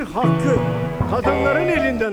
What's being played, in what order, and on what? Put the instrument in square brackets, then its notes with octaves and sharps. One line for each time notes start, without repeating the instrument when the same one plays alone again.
[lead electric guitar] E2 B4 [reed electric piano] C#3 E3 C#6
[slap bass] A#2
F2 G#2 B3
[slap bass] E2 G#3 [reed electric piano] G4 B4 A5 [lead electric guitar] D#5 F#5
[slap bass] C#3
[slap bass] D2 [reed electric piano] E5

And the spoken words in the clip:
hakkı kadınların elinden